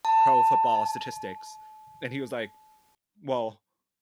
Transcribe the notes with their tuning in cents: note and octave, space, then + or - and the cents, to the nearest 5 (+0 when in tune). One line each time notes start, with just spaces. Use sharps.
A5 +20
A5 -30